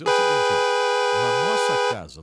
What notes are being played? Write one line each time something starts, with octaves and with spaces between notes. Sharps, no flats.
G#4 B4 G5